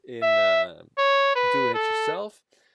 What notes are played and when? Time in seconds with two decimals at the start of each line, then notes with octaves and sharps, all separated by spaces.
0.22 E5
0.98 C#5
1.36 B4
1.74 A4